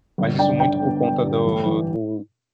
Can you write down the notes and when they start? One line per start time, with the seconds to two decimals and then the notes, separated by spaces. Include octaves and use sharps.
0.18 G1
0.38 D3 D5 G5
0.59 D3 D5 G5
0.81 B3
1.03 D3
1.23 G2
1.44 A1
1.65 E3